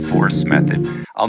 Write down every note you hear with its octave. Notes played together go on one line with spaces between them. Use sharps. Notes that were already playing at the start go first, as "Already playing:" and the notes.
Already playing: D#2
D3 F3
D#2
D3 F3
D#2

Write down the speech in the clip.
force method. I'll